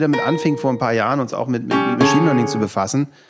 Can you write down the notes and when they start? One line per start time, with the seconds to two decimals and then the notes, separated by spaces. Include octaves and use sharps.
0.13 A#4
1.71 G3 C#4
2.01 D3 C#4 G#4 C#5